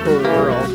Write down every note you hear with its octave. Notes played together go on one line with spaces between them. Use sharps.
E3 A#3